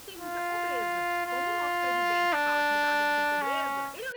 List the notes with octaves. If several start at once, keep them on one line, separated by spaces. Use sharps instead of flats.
F4
F4
D4
C#4